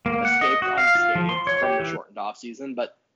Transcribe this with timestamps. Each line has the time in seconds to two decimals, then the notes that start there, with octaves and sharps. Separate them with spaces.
0.06 A#3
0.25 F#5
0.41 D#5
0.62 F#4
0.78 F5
0.95 F4
1.15 F3
1.29 C6
1.47 C#5
1.63 G4
1.80 E3